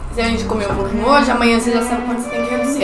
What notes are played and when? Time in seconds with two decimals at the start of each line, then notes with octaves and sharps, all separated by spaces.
0.19 G2
0.89 A#3
1.62 B3
2.27 D5